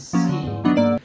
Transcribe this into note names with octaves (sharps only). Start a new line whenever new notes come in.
F3 F#3 A#3 C#4
D3 F#3
E2 G#2
D#3 E3 F#3 B3 D4 D#4
G#2 A#3 D5 F#5 E6